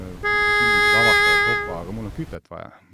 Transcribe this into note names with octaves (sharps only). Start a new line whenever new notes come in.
G#4